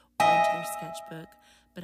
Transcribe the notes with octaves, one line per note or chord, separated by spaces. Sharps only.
D#5 E5 G#5